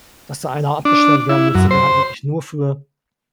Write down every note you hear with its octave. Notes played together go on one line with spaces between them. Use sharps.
D4
E4
F#2
C5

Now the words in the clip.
dass da einer abgestellt werden müsste, der halt wirklich nur für